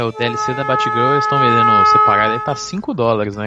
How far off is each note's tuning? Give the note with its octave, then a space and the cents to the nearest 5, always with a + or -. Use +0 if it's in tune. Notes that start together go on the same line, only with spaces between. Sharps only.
G#4 +45